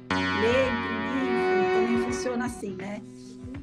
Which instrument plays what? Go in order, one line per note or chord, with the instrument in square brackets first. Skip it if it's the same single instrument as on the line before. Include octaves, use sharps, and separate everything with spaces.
[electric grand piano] F#2
[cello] F#4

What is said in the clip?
ler, imprimir, enfim, também funciona assim, né?